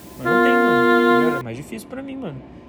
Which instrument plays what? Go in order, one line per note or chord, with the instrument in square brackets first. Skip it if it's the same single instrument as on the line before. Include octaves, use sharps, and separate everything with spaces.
[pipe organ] B3 A#4 [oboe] F4